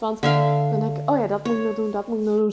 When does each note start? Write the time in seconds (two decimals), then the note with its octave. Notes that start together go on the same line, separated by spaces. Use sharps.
0.23 D3 E5 F5
1.45 C#5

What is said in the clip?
Want dan denk ik, oh ja, dat moet ik nog doen, dat moet ik nog doen,